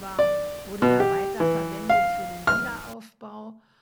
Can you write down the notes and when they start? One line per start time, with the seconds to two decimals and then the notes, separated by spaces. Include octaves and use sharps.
0.19 D5
0.82 B2
1.00 G4
1.40 E3
1.89 F5
2.47 F6